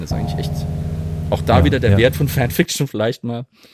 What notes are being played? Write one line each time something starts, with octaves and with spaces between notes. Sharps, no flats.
F#1 D#2 C#3